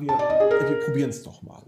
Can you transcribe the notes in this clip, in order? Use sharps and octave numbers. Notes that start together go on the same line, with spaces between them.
A5
D5
D#5
G#4
A#4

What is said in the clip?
wir, wir probieren es doch mal.